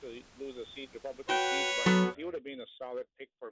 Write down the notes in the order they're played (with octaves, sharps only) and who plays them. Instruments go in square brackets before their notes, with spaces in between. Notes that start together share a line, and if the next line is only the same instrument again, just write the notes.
[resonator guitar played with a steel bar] F#4 G5 [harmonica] B4 C#5
[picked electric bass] F#3 [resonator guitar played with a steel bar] B3 F#4 A4